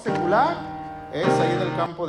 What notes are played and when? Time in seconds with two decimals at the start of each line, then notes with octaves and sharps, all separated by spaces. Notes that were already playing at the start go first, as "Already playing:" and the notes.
0.07 G2 D#3 G3
1.23 C3 D#3 G3 A#3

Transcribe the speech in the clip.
secular es ahí en el campo